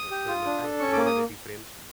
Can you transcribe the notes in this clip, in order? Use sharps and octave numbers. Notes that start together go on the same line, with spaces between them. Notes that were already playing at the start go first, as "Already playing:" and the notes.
Already playing: D#6
G4
F4
D4
A4
C#4 C#6
A#3 D6
D#6